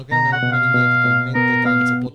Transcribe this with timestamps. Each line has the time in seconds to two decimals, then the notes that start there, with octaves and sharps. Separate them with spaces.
0.12 B2 A#5
0.32 F#5
0.43 B2
0.53 F5
0.74 B2
1.05 B2
1.35 B3 A#4
1.65 B3 F5